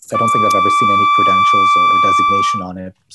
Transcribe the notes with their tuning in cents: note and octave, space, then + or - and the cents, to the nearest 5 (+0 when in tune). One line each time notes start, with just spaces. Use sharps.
D6 -15